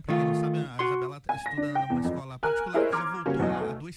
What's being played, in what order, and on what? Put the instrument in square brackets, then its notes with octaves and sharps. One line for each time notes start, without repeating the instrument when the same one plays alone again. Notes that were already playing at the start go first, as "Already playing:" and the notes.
[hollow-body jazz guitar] D#3 A3 F4
F#4 C6
[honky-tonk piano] G#5
A#6
D4
G5
E2
F2
A#4 G#5 A#5 F6 F#6
E4 G#4 A#4 C5 C#5 D#5
A#5 C6 D6 F6 G#6
C#3 G3 A#3 C#4 F#4
B1 E2 E3 F#3 D#5
A3